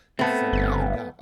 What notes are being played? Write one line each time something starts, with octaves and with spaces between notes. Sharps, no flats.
A3 B3 C4 A4
G1